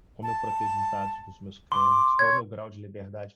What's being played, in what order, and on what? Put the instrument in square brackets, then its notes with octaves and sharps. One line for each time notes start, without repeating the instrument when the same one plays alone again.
[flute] A5
[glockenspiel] C6 [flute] D6
[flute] C#5 [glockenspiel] G#6